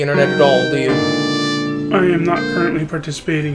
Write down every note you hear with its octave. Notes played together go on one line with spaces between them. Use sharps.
G2 D#3 F#3 G5
C#2 A#2 D3 D5
A#3 C5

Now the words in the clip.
internet at all, do you? I am not currently participating